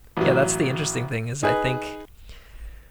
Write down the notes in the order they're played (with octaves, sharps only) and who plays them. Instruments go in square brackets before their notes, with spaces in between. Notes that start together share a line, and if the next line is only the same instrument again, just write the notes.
[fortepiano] A1 F#3
D#4 G#4 B4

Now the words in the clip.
yeah, that's the interesting thing is I think